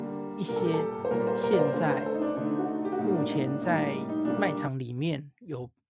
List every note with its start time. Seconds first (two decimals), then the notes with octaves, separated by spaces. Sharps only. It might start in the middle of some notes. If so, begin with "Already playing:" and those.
Already playing: D3 G3 A#3
0.48 A#2 G3 A#3 A#4
0.56 A4
0.65 G4
0.74 A4
1.05 C5
1.11 A#2 G3 A#3 A#4
1.27 C5
1.43 A#4
1.53 D5
1.59 C5
1.74 D3 A3 C5
1.90 C5
2.06 A4
2.14 D#4
2.22 D4
2.36 D3 A3 D#4
2.59 F#4
2.68 D#4
2.85 G4
2.92 F#4
2.99 A2 G3 A#3 D#4
3.15 D4
3.31 D#4
3.46 D4
3.62 A2 G3 A#3 D#4
4.09 D#4
4.25 A#2 G3 A#3 D4